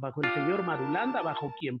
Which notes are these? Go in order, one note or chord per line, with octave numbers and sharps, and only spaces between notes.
D4 F4 G4 F5
A#4 A5